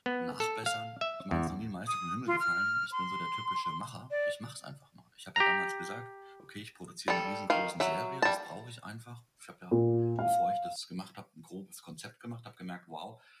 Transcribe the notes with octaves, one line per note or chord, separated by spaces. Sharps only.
B3
A4
F5
E5
E2
D#6
F4
F6
C6
D5
G4 A#5
G3 A4
D#3 F5
F#3 E5
G3 A5
A#2
F5